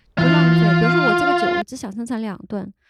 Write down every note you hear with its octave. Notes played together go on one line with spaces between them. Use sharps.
E3 F4